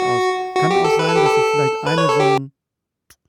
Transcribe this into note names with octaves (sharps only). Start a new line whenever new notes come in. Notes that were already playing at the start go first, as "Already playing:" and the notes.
Already playing: F#4
F#4
G4
A4
B4
A4
G4
A4
B4
C#5
A4
G4